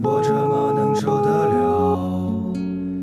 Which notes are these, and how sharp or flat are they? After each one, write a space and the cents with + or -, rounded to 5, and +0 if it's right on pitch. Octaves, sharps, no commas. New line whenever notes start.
G#4 +45
G#4 -15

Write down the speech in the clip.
我怎么能受得了？